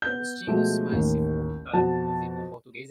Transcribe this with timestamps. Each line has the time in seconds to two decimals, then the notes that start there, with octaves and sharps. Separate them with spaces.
0.02 B3 G6
0.47 B2 F3 G#3 A3 F#4
0.92 A1 D#2 D#3
1.74 F2 B2 F#4 A5